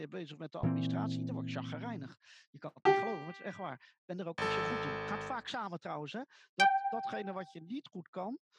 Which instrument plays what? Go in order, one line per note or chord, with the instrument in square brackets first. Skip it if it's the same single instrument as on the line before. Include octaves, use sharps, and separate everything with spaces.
[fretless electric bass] A#2 E3 C4
[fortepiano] G4
[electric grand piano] G#1 A4
[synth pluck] G5